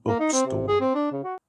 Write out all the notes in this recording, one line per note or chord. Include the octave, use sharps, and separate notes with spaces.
A#3
D#4
C4
C3
G#4
C4
D4
C#3
F#4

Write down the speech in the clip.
uppstår.